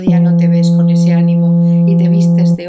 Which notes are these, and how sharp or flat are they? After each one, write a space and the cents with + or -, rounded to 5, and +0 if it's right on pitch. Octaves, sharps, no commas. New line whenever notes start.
F3 -40